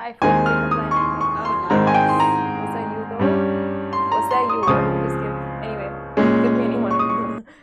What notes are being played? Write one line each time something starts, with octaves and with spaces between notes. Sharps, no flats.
D#2 D#3 G#3 C4 G#5
F6
D#6
C#6
C6
C#6
C6
G#2 D#3 G#3 C4 A#5
G#5
G5
C6
A#5
G2 G3 C#4
C6
A#5
C6
D#6
C#6
C#2 C#3 F3 C4 D#6
A#2 G#3 C#4
C#6
D#6
C#6